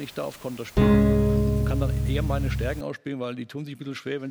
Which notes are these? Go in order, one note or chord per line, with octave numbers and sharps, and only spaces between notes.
C2 G#2 G#3 C#4